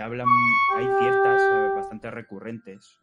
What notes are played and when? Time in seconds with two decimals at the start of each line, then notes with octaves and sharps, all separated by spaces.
0.25 C#6
0.69 G4